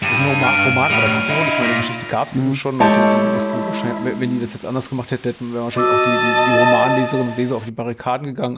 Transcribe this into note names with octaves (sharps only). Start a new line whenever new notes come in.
G2 D#7 E7
F6 D7
A2 G3 D7 D#7 F7
D#4 E4
A#2
G#3 A3 E4 G4 C#5 D#5 A5
F#4 D#5 A5 D6 E6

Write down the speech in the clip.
Es ist eine Romanadaption. Ich meine, die Geschichte gab es mhm. schon und die, die mussten die wahrscheinlich, wenn die das jetzt anders gemacht hätten, hätten wären wahrscheinlich auch die, die, die Romanleserinnen und Leser auf die Barrikaden gegangen.